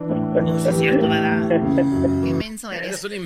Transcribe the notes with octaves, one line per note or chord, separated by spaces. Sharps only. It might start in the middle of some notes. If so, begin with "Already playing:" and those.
Already playing: E3 D4
A2
E3
E3 G4
A2
A2
C#3
F#2
E3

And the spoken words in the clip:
No, sí es cierto, ¿verdad? Qué menso eres.